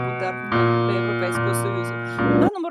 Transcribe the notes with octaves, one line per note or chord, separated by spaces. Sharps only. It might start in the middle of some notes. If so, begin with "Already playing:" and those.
Already playing: B2
A#2
A#2
C#2 A#2 C#3 F#3 B3 D4